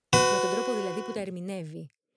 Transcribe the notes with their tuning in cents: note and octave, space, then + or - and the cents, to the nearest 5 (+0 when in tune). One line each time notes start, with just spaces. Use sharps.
F#4 +0 B4 +30